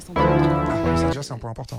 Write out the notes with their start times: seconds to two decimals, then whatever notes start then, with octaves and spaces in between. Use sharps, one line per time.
0.16 D2 D3 E3 F3 E4
0.83 E2 E3